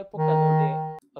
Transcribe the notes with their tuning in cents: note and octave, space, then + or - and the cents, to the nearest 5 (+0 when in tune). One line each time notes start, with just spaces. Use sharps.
D#3 +10